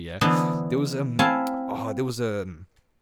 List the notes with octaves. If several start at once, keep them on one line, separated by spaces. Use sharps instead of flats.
D3 E3 B3 C5 D#5 A5
C4 E4 C#5 F5 G#5 A5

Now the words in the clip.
Yeah, there was um, oh, there was um.